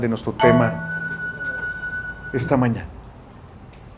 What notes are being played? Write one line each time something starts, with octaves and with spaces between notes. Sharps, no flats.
E3 E5 A5 F#6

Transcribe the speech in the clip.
de nuestro tema esta mañana.